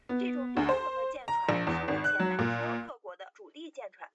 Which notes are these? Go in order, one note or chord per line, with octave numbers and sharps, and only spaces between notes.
B3
D2
C5
A#5
A#1
E2
G#1
F#6
F#3
A#2